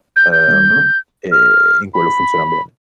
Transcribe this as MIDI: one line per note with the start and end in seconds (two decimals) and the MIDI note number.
0.16 0.31 91
0.32 0.98 91
1.32 1.79 89
1.94 2.62 83